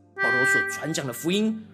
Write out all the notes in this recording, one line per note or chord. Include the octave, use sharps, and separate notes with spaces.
G4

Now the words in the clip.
保罗所传讲的福音，